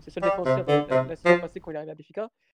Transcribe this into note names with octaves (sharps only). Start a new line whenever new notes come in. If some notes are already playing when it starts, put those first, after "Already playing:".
G3
C3
D3
C3
F3